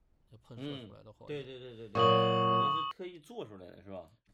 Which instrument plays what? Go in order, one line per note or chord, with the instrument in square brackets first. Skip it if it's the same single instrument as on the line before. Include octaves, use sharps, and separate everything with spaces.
[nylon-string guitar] A#2 F#3 [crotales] C#6 D#6 F#7